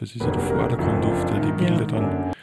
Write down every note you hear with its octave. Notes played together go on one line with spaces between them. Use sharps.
F1 F2 D3 F#3 A#3 G#4 B4
F#4 A#4
F#4 A#4
F#1 F2 F3 D#4 F#4
D4 F4
A#1 G#2 D#3
D#4
F#2 D3 F#3 A#3 D4